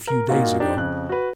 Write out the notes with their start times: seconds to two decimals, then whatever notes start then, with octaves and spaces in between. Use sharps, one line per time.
0.07 A#4
0.29 A#2 A#3 D#4 F4 F#4
0.60 D4 D#4 G4
0.77 F2 C#3 F#6
1.09 F#4 B4